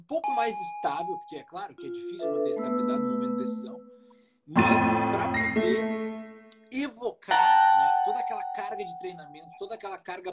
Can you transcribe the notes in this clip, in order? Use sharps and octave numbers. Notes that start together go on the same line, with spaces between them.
G#5
F4
D4 A4 B4 E5
A3 B3 B4 E6
F2 A2 C6 A6 D#7
A#6 C7
A3
F#5 G5 A5 A#5